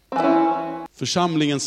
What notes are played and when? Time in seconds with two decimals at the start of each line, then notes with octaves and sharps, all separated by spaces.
0.12 C4
0.16 E3
0.20 E4
0.23 C#4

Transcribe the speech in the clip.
församlingens